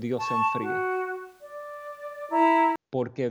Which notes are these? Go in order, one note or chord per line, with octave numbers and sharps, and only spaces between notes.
A5 C#6
F#4
D5
E4 A#5